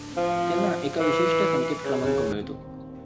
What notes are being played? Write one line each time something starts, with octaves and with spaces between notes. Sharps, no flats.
F3
E3
C#3
C#3